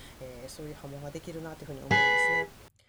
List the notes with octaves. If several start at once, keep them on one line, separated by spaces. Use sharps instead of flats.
G#4 B4 B6